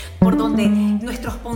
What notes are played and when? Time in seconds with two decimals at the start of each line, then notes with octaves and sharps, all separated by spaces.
0.22 F#3
0.32 D4
0.43 D4
0.54 A3
0.65 G#3